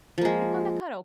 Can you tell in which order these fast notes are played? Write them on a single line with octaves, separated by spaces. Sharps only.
F3 A#3 G#3